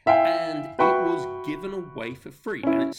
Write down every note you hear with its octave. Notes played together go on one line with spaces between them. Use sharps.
E4 E5 F5 G5 G#5
F#4 B4 E5 G5 B5 C#6
C#4 E4